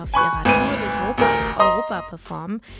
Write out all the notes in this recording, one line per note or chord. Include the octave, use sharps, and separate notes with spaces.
G#5 B5 C#6 F#6
G#1 D2 B4 D#7
A1 D2 A#4
D#5 A#5 C6 D#6